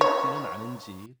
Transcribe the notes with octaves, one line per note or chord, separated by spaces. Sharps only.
C#5